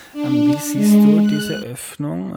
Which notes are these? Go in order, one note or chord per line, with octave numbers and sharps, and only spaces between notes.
D4
G#3
F#6